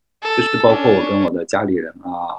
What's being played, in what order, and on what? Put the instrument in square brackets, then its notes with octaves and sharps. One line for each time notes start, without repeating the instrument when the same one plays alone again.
[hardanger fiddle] A4
C#4 D4